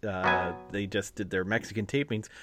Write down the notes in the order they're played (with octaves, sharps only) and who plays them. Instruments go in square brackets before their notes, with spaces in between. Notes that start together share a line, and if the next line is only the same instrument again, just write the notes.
[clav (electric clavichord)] F#3 B3 G#5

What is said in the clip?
Uh, they just did their Mexican tapings.